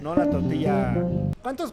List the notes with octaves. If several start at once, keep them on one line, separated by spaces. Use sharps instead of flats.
D4
F2
C3
G3
B1
F3
G1